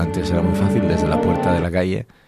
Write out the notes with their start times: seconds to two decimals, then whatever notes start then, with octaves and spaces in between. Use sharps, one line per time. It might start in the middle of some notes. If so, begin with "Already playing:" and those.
Already playing: F#2 C#3 F#3 A3 D4
0.30 G3
0.57 G3
0.84 G#3
1.12 A#3
1.33 C4